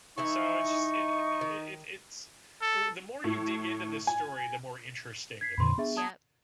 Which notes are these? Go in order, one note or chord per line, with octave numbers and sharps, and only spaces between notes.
E3 D#4 E4 G#5 C#6
D#3
A4
A2
G#5
G#6 B6 C7
F2 A#2 D3 B5 C6
B3 D4 G#4 E5
A5 D#6 G#6